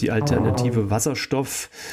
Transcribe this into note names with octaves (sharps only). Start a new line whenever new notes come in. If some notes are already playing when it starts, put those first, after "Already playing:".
D3
F2
F#2
C3
B2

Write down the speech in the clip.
die Alternative Wasserstoff,